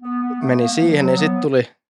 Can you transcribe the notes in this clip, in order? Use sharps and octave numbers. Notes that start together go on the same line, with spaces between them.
B3
B3
A3
A#3
F3
F#3
B3